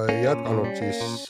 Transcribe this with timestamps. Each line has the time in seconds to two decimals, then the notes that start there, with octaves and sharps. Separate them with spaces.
0.09 A#3 C#4
0.28 A#2
0.45 A#2
0.64 G3
0.82 A#3
1.01 A#2